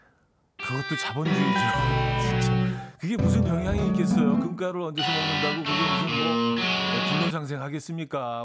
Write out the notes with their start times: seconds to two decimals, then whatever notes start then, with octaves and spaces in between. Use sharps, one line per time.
0.60 G4
1.25 E3 F#3 G3 A#4 B5
1.56 G5 G6 B6
1.73 A1 B2 D3 G#3 B5
2.24 F#3
3.19 F2 B2 G3
3.42 E2 E3
3.65 G1 D2
3.78 D3 F#3 G#3
4.10 E3 G3 A#3 B3
4.30 E3 A3 C4
4.99 G3 F#5
5.66 F#3 A3
6.09 A#2
6.58 F#3 G#3